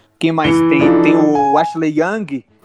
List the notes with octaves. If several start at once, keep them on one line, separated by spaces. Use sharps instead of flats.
E3 C#7 G7
E3 F3 D4 D#4 A4
G#5